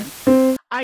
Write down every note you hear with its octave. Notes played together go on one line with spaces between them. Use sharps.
C4